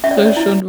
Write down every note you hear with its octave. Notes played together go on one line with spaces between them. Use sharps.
C#4 E5
D5
C#5
D5
E4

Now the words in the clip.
frisch und